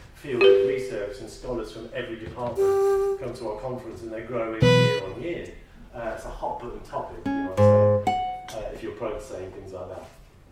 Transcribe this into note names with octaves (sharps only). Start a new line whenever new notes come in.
G4 B4
G4
B2 E3 F#3 B4
C#4
G#2
F#5